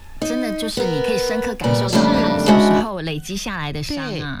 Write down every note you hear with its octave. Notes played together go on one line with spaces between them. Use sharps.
D#4
B3 A#4
A#2 G3 B3 D5
F2 C#3 G3 A3 A#3 D4
G#3 C#4 D4 E4 F#4 C5